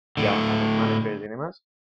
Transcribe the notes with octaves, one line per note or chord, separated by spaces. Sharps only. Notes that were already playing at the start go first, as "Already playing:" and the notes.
A2 D3